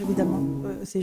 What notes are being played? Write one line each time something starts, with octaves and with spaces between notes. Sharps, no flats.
G2
C3
E3
D#3
C#3